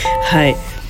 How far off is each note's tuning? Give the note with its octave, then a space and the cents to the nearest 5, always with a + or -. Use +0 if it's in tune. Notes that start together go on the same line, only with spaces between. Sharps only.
C5 +0 A5 +15